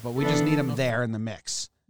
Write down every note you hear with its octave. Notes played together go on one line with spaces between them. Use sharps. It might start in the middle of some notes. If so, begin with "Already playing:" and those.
E3 B3 D4 A4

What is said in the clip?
But we just need him there in the mix.